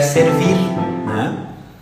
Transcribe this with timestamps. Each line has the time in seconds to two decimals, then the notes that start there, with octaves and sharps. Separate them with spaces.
0.15 C3 E3 G4
0.28 A4
0.40 E4 G4
0.46 C3 F3
0.76 C3 F3
1.07 A2